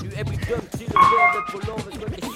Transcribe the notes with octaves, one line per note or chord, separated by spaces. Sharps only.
C#6
C#6
F5
D#6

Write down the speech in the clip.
Du er blitt dømt til å leve på loven, si det.